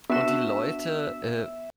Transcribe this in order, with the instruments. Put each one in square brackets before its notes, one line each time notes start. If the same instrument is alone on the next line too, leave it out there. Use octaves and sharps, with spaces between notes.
[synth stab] B3 E7 [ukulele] D4 F#4 [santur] E5